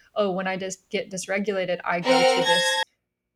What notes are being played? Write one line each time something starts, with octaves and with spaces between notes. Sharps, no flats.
C4 A#4 F#5 F6
C5 A5 G#6 A#6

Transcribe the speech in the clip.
Oh, when I just get dysregulated, I go to this